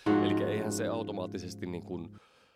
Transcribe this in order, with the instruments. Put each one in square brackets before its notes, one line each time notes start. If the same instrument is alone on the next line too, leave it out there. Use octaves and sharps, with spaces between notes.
[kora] G#2 F3 C#4 F#4